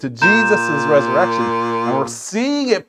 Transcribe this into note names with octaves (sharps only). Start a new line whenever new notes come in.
A#2 A#5 G6 E7